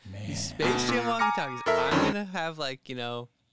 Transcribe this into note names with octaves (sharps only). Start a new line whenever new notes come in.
D2 B2
A#2
G#5 A#5 D6 F6 A#6 C#7
F2 A4 A#4 E5
F2 D3 D#3 C4 C#4